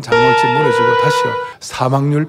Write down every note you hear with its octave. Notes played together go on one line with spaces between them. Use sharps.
A#4 A5
B4